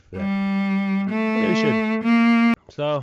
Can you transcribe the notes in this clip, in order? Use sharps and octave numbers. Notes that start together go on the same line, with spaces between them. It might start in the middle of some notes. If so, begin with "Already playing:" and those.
G3
A3
A#3